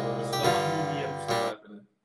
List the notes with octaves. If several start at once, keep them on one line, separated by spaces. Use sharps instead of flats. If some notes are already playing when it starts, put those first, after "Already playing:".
Already playing: C2 A#2 G#3 D4
G4
G2 D3 G3 F4
A#2 G3 D4